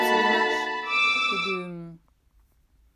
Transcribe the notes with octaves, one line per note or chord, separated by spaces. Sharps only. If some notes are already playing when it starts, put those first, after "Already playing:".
Already playing: A#3 D#4 F#4 A4 A5 B5
D6 E6